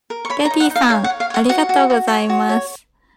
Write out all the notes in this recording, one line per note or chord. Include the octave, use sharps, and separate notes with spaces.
A#4
C#6
C#5 B5
A#5
D#4
F#5
D#4
F5
C#5 F5
F#5
C#5
F5
C#5 F#5
F#4 F#5
F#4
F#4
C#5
F#4
C#5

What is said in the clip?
ギャディさん、ありがとうございます。